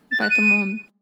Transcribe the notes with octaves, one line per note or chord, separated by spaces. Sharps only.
A6
F#6
D#7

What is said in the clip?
поэтому